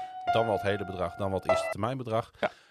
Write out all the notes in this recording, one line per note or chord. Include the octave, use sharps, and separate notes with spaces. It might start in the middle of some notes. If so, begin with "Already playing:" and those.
Already playing: F#5
F5
E5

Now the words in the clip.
dan wel het hele bedrag, dan wel het eerste termijnbedrag, Ja.